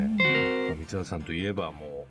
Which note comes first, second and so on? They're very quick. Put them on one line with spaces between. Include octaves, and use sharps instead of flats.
C5 F#4 C4 A#4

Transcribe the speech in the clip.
うんまあ、三田さんといえばも